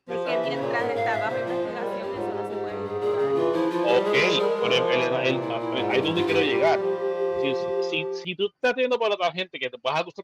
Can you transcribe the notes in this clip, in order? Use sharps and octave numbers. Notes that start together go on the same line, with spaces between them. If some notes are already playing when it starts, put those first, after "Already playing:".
F3 G4
E3 E5
C#3 E5
C5
A#2 C#5
G#2 A#4
G#2 F5
A#2
G#2 E5
C3
A#2 C5
F3 F4
G#3
G3 A#4
C#5
G2 G4
G#2 F4
G#2 G4
G#2 G4
G2 G#4
G#2 G#4
A#2 G#4
C#3 G#4
E3 F4
F3 E4
F3 F4
G3 G4
G#3 G#4
A#4
G3 G#4
F3
G3 A#4
G#3
A#4
E3
F3
E3
C3
A#2 F4
E4
E4
G#2 F4
G2 G4
E4
G#2 F4
G2
G#2 G4
A#2
G3
G3
F3